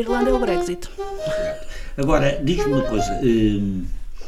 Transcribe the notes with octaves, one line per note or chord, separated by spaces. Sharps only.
G4
G#4
G4
F4
G4
D#5
D5
G#4
C5
D#5
F5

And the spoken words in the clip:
Irlanda é o Brexit. Agora, diz-me uma coisa. Hum,